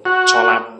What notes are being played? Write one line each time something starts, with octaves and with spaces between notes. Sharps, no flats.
F#4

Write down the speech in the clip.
sholat